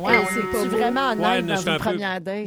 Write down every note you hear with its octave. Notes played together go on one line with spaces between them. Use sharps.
F#3 C7